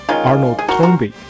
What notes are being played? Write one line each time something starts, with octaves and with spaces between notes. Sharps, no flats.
D#3 G#3 C#4 F4
G#4
F#4 A#4
F#4 A#4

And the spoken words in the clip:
Arnold Toynbee